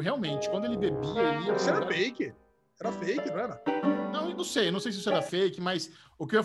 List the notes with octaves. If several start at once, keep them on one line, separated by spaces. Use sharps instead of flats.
C2 F#2 G#4 D#5
C#2 G#2
A#3
G3 G#3 C4 F#4 G4 A#4
G3 B3 E4
A4 D5 F5
D#4 G4 B4 G5 A#5
G3 A3 B3 C#4 D4
G#4
C#5 D5 E5 G5 G#5